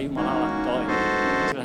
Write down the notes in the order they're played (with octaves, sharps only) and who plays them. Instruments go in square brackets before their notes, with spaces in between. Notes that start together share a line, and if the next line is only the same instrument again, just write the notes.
[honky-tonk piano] G#2 [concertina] A#3 C#4 F#4
[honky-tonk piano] G2 [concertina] F#4 A4 C5 D#5
[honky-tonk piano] F#2